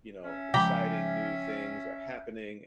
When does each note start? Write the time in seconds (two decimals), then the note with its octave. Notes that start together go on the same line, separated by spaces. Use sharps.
0.24 C#4 E5
0.54 C#3 F3 G#3 G4 A#5 B5